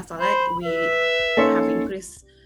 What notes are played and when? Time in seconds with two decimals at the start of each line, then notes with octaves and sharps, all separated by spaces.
0.20 C5 B5
0.64 B4 E5
1.37 A#3 C#4 D#4 A4 C#5 C6